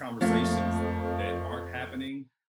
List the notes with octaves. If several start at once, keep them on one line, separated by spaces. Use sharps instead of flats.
F2 F3 A3 A#3